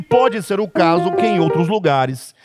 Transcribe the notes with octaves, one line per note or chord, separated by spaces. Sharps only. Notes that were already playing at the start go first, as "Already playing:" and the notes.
A#4
E4
F4
G4
F4
G4
A#4